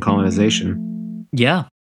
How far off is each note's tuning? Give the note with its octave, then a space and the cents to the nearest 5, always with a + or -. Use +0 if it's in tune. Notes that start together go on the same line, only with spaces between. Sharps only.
F3 +0 A3 +0